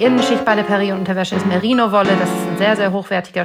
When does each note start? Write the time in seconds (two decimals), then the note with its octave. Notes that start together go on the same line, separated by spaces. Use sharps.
0.03 C3 E4 G#4
0.17 C4 C#4 A4 C5 F5 F#5
0.49 F4 G#4
1.32 G2 F#3 G#3
1.73 E6
2.05 E3 F#3 A3 C#4 F4 F#4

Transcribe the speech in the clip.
Innenschicht bei der Peri-Unterwäsche ist Merino-Wolle, das ist ein sehr, sehr hochwertiger